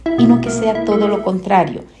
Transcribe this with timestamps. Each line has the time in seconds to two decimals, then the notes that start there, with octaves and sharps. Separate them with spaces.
0.06 E4
0.18 B2
0.46 A#3
0.75 E4
0.92 A3